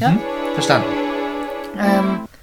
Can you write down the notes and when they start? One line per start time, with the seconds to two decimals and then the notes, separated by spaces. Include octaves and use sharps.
0.10 D4 E4 G#4 B4 C#5
1.79 A3 C4 E4